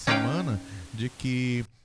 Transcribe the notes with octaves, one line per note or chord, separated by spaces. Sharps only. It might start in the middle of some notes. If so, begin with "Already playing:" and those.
C#4 D#4 G4 B4 F5 G5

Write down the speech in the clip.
semana de que